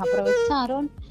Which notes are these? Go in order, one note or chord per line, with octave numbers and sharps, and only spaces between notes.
B4
B4
A#4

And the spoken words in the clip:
Aprovecharon